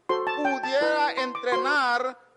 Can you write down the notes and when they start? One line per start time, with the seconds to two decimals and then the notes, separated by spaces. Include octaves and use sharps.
0.09 F#4 A4 C5 C6
0.27 A5
0.45 G5
0.63 A5
0.81 E4 B4
1.18 C6
1.35 D6
1.52 F#4 C5 C6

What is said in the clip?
pudiera entrenar